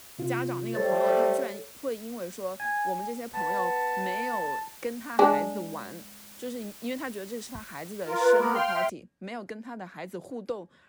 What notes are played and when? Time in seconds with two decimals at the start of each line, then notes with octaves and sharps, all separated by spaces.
0.19 C3 F4
0.75 G3 A3 A4 C5 C#5 A6
2.60 G#5
3.34 B3 A5
5.19 G#3 D4
8.07 F4 A#4
8.19 B4
8.38 A#3 B3 A#4 B5
8.54 F5 G5 C6 F6
8.73 E5